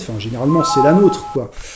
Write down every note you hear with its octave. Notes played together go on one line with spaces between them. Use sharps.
C6
E6
G#5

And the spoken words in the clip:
Enfin, généralement, c'est la nôtre, quoi.